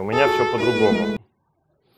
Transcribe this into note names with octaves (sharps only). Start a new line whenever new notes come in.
G#4 A4
F#4
G#4
E4 B4
A3
G#3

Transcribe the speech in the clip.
У меня все по-другому.